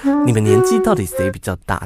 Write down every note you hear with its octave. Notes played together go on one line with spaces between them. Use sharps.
C#4
D4
F#4
C5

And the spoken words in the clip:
你们年纪到底谁比较大？